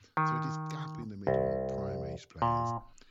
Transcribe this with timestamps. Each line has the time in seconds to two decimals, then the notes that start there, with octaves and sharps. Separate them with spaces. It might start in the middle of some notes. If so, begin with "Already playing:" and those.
0.17 D#3
1.27 C2
2.42 A#2